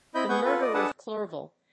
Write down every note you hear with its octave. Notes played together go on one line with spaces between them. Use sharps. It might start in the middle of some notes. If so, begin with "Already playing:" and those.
C4 E4 D#5 B5 G6
B3 G#4 F#5 C#6 G6
F4 A4 B4
D5 D#5
D4 G#4 A4 B4 F#5 A5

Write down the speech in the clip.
the murder of Clerval,